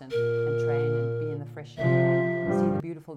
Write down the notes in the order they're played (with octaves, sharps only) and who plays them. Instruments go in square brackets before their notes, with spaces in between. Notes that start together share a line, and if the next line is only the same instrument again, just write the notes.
[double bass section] A#2 [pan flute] A#4
[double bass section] C3 F3 [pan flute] E5
[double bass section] G2 F3 G3